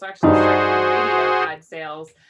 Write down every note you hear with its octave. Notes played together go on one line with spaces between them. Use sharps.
G2 D4 D#4 F#4 G#4 C5